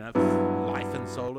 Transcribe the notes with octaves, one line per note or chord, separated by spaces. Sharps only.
G2 F#3 B3 E4